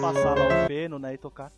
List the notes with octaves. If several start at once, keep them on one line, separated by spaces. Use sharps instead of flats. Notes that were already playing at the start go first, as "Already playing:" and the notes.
Already playing: C#3
C#5
D2
C5
F3 E5